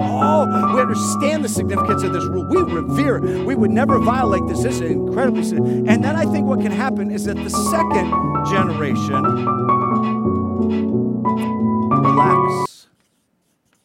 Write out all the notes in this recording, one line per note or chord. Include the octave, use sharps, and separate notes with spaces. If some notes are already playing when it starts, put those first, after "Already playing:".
Already playing: G#2 B2 F#5
G#3 E6
G#3 E6
D6
C#6
D6
G#2
A3
F#2
D6
C#3 E6
F#2
E2 D6
C#3
F#3
A2
E2 C#6
E2
B2
F#3
A3
B2
G#2
G#3
G#3
G#3
E2
G#3 D6
C#6
B5
E2 A5
C#6
D3
E6
G#2 D6
G#2
D6
B2 E6
D6
B2
C#6
D6
A3 C#6
F#2
A3
B2
A3 B5
A2
C#3 D6
C#6
B5
F#3 C#6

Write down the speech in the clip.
oh, we understand the significance of this rule. We revere it. We would never violate this. This is incredibly significant. And then I think what can happen is that the second generation relax